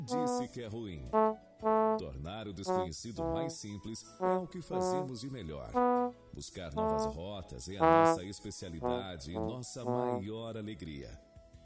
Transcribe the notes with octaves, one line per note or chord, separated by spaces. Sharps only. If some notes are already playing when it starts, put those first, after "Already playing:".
B3
A3
A3
F#3
E3
F#3
F#3
B3
A3
E3
B2
A2
B2